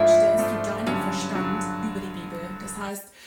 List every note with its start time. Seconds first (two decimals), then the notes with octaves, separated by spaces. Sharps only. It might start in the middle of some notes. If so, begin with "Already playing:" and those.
Already playing: G#2 F3 A3 D4 E4 F4
0.38 G#2 F3 A3 D4 F4
0.87 G2 D3 F#3 C#4
1.35 G2 D3 F#3